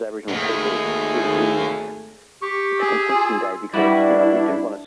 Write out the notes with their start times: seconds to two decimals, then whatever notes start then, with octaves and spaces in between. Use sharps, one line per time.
0.28 G#1 D#2 G#2 A3 G#4
2.42 G4 C#6
2.79 G#4 E6
3.14 F4
3.74 G3 D4 E4 F#4 B4 D5